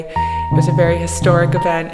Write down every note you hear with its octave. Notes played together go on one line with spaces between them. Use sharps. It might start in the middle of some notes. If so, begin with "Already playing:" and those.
E2 A#5
C3 D#3
E2
C3 D#3
A#5